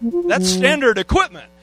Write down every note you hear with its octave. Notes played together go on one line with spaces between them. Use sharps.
A#3
F4
F4
F#3